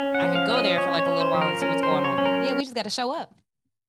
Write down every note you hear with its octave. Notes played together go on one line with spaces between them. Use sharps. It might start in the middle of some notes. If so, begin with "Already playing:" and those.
Already playing: C#4
F#5
F3
F5
C#4
D#5
C#4 C#5
C#5
C#4
C5
F3
A#4
C#4 A#4
C5
F#3
C#5
C#4
A#4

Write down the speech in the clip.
I could go there for like a little while and see what's going on. Yeah, we just got to show up.